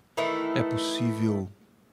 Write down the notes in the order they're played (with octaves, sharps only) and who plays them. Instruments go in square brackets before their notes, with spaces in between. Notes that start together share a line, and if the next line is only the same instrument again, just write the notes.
[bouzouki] D#3 E3 A3 E4